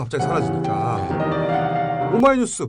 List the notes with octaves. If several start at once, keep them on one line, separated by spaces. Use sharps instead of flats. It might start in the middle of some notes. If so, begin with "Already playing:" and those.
E2 C#3 E3 G3 F#5
G5
E2 C3 D#3 G3
D#5
D5
D5
F5
F#5
F5
C3 D#3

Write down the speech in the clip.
갑자기 사라지니까 네. 오마이뉴스,